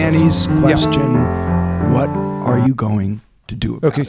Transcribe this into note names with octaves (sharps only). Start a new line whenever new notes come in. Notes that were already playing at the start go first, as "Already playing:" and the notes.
Already playing: G1
F2
D#3
A3
F1
F2
D3
G3
A2